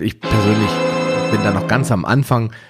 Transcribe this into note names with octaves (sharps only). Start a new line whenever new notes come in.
E3 B3 C#4 G#4 C5 E6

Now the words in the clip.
Ich persönlich äh, bin da noch ganz am Anfang.